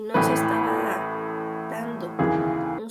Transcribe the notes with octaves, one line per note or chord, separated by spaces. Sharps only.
A1 A2 E3 B4
A4
D#2 C#3 E3 G#4